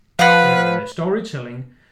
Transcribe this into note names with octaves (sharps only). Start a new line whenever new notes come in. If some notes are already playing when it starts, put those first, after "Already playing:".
F3 B4 F5 F#5